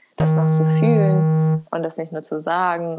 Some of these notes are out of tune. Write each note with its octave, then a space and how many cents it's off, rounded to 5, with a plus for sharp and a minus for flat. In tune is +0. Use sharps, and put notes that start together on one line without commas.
D#3 +25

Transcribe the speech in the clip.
das noch zu fühlen und das nicht nur zu sagen.